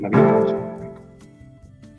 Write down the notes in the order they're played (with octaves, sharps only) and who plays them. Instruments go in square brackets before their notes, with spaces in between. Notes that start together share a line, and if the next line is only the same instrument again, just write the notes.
[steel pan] F3 G3 A3 E4 A4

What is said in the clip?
la vita. Insomma.